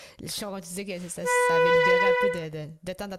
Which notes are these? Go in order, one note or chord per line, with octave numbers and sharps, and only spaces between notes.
B4